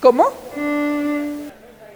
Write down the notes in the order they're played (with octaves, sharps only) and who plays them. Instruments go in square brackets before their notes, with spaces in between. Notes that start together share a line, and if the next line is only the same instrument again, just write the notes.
[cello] D4